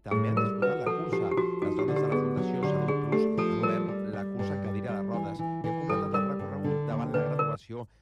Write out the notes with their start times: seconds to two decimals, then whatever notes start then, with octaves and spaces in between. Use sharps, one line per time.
0.11 A2 G#4
0.36 G3 A#4
0.62 F#4 B4
0.87 F3 A4
1.12 F3 G4
1.31 G4
1.37 F3 F#4
1.62 D#4 F#4
1.79 G4
1.88 D3
1.96 G4
2.12 B3 G#4
2.37 F#3
2.63 D3 G4
2.88 D4 G#4
3.12 A3 G4
3.37 F3 A4
3.63 G3 A#4
3.88 G3
4.13 G3
4.39 G2
4.64 G3
4.89 G3
5.14 E3
5.39 E3
5.64 E3
5.89 G2 A4
6.14 G3 A#4
6.39 G2
6.64 D3
6.90 D#2
7.14 D3 B4
7.39 A#4